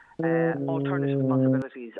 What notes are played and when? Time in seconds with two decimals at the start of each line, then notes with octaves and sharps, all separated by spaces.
0.19 E3
0.54 C#3
1.20 C3